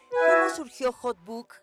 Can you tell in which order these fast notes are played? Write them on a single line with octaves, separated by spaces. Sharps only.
B4 G#5 E4 E5 F#4